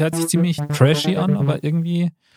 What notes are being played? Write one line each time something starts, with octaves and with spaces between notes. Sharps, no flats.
E3
E3
D3
D3
C#3
D3
D#3
D#3
D3
C#3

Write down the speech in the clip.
hört sich ziemlich trashy an, aber irgendwie